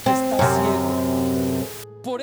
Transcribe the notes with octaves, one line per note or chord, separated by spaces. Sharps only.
C4
F#2 C3